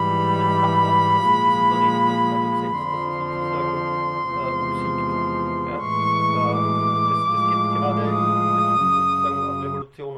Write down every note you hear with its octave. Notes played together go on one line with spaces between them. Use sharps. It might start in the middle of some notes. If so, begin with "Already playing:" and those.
Already playing: G#2 E3 G3 B5
A#2 F3 G#3
F2 D3 F3 C6
E2 C3 F3 G#3
A2 E3 G#3 C#6
D6
A2 F3 G#3
D#6
F#2 C#3 F#3